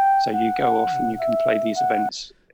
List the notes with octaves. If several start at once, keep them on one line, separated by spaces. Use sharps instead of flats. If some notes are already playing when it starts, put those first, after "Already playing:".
Already playing: G5
F#5
F#5
E5
F#5